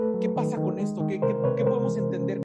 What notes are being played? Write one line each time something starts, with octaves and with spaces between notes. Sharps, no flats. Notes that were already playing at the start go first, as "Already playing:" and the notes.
Already playing: A3 A4 B4
F#3
D#3
D#3
G#3
D#3
C3 A#4 C5
C3 B4 C#5
G#3 A#4 C5
E3
C#4